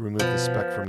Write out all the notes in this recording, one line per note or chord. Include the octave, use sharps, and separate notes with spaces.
B2 F3 B3